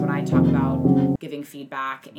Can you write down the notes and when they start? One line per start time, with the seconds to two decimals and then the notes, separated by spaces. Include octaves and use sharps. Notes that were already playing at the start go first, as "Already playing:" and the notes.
Already playing: C3 D#3 F#3
0.32 F2 C3 D#3 A#3
0.84 C#3 F#3 C4